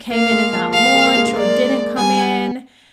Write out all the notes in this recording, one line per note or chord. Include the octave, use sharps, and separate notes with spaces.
A#3 F5
G#3
F3
G#3 F5
A#3
G#3
A#3
G#3
G#3
A#3 D5
G3 G#5